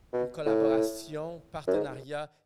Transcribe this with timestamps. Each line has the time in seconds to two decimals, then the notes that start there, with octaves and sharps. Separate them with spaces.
0.13 B2
0.46 A2
1.68 F#2
1.75 G#2